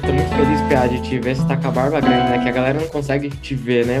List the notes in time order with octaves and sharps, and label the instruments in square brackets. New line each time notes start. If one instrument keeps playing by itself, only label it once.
[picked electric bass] E2 [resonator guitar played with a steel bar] F#4
[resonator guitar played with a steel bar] A3 C4
[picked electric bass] E3
[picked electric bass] B3 [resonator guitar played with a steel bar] C4 E4 F#5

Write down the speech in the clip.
Tô muito feliz, Pia, de te ver. Você tá com a barba grande, né? Que a galera não consegue te ver, né?